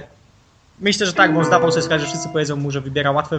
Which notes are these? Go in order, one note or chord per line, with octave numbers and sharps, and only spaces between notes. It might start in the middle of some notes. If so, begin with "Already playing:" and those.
D#4 F4 G#4 E5
C3 B3 D4 B4
E4
F5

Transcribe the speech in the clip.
myślę, że tak, bo on zdawał sobie sprawę, że wszyscy powiedzą mu, że wybiera łatwe